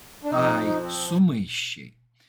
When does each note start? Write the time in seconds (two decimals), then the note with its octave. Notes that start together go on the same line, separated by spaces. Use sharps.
0.24 D4
0.31 F2 D#4
0.57 F3
0.83 C4